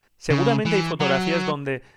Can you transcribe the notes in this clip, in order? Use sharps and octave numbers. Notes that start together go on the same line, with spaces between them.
C#3
E3
F#3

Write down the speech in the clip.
Seguramente hay fotografías donde